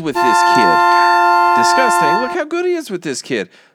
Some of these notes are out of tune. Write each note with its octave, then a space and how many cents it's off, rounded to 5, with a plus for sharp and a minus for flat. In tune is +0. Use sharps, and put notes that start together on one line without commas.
F4 +0 A5 +20